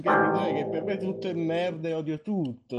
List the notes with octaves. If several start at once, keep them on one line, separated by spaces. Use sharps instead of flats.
A1 G#2 C3 C#4 D5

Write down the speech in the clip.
che, cioè, che per me tutto è merda e odio tutto.